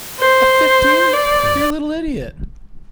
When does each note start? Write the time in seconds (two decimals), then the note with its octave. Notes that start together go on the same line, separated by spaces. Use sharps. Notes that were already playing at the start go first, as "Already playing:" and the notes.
0.19 C5
1.14 D5